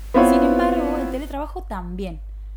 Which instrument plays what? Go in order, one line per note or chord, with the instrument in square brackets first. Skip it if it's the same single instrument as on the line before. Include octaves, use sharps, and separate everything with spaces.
[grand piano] B3 C4 E4 F4 B4 C#5